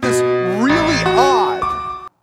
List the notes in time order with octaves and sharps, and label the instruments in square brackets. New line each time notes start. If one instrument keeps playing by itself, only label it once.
[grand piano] B2
A1
F#4
D6